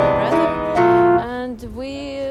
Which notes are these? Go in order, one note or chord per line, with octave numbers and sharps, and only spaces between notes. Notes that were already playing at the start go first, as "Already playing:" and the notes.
Already playing: C3 E3 G#3 B3 D4
E3 G#3 B3 D#4 E4
B2 F#3 A3 F4